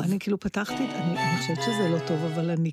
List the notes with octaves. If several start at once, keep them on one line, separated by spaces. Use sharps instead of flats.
B2 D3 E3 D#4 F#5
F2 C3 A#3 G4 E5 A5 C#7
C#3 E3 G#4 F5 B5 A6
E5 F#5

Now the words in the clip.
אני כאילו פתחתי, אני, אני חושבת שזה לא טוב, אבל אני